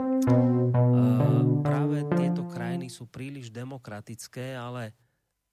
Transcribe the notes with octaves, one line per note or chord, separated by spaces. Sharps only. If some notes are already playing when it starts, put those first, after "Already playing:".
Already playing: C4
B2
B2
D3
D3
F3